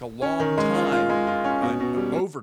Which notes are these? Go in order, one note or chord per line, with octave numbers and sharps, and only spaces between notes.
C#4
D#3
G#3
F4
F4
G#3
F4
C#4
B2
B2
G3